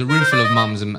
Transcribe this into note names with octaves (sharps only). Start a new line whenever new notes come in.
A#4
C5
D5
D#5
D#5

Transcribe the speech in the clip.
a room full of mums and,